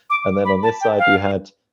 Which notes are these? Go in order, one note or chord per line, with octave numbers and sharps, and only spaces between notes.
D6
B5
A5
G5
F5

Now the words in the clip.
and then on this side you had